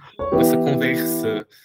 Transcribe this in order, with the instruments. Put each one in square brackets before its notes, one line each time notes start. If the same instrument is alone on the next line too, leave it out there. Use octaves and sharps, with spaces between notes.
[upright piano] C#5
[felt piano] E3 B3 E4 G4 [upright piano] B4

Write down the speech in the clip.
nossa conversa